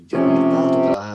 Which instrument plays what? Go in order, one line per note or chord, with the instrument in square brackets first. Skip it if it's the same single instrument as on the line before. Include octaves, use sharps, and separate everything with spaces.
[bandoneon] C3 [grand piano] F3 A3 C#4